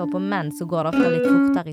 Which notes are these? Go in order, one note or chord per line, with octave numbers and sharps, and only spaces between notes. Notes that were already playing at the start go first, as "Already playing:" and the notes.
Already playing: D4
C#4
B3
C#4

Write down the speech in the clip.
og på menn så går det ofte litt fortere